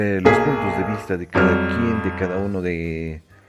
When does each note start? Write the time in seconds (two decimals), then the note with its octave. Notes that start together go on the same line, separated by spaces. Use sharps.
0.25 B1 A#3 G#4 B6
1.35 F2 F#3 G3 F6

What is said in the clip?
eh, los puntos de vista de cada quien, de cada uno de